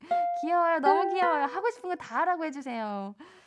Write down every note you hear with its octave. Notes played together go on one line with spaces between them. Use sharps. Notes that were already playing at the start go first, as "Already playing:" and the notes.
F5
G4
B4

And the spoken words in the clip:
귀여워요, 너무 귀여워요. 하고 싶은 거 다 하라고 해주세요.